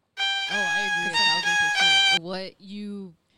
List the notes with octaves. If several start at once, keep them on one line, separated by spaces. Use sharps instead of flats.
G5
G#5
A#5
G#5
G5